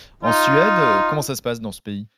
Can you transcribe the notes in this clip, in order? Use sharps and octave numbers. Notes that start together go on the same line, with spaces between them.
D#4 F4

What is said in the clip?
en Suède. Comment ça se passe dans ce pays?